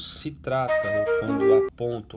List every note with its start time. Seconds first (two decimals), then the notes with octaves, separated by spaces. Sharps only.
0.68 D#5
0.83 D#5
1.06 A#4
1.27 C#4
1.39 G4